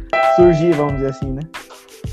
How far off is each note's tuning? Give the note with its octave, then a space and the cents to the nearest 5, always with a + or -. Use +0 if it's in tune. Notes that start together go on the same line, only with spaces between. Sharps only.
E5 +0 G5 +0